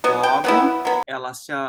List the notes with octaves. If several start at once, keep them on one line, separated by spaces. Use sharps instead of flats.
F#3 B3
G5
F#3 B3 E4 F#5
F#3 B3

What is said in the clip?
Logo, ela se,